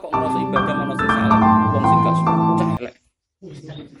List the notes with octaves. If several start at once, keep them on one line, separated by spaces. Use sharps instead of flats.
C3 A5 D6
G3
C3 D6 G6
E4
A3 E6 A6
D6 G6
A2
A5 D6
A2 G5 C6
A2
E3 G5 C6
E3
E3 A5 D6
E3